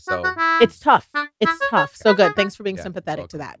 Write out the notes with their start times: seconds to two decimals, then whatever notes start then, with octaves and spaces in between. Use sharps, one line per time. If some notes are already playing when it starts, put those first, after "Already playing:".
0.08 F#4
0.24 F#4
0.38 E4
1.15 D4
1.46 E4
1.61 C#5
1.76 C#5
2.07 B4
2.23 G#4
2.38 F#4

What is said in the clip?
so it's tough. It's tough. So good. Thanks for being Yeah, sympathetic to that.